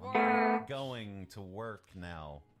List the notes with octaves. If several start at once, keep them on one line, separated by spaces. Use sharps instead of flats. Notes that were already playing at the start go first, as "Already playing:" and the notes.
A3 B3